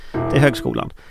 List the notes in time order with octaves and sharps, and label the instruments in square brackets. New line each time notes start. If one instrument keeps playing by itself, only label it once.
[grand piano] E1 [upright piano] E4